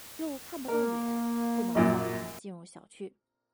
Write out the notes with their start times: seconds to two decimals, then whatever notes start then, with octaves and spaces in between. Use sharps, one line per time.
0.68 A#3 A#4
1.75 A#1 F#2 A#2